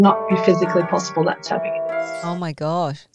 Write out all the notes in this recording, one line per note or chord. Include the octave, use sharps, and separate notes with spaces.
G#2 G3 A3
A4 E5 C#6
D4 A#4 C#5
G4 C#5
E3
E4 F5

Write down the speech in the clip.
not be physically possible. That's how big it is. Oh my gosh.